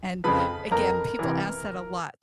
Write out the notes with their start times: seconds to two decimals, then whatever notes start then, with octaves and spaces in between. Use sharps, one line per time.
0.24 F2 C#3 F3 B4 B5
0.71 F2 A#4 A#5
1.19 C3 E3